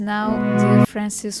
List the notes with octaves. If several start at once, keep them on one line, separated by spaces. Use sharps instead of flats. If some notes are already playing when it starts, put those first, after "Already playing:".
B2 G#3 B3 F#4